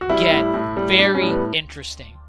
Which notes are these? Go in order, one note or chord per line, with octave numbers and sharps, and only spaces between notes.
F#4
G3 E4
A2
A2
G3
G3 D4
C#4
A2
B3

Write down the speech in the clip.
get very interesting.